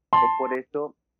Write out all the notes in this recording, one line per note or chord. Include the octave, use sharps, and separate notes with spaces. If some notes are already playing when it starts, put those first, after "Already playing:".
A5 C6